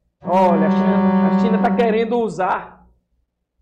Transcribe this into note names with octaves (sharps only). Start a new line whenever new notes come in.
F#3 G3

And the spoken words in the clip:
olha, a China, tá, a China está querendo usar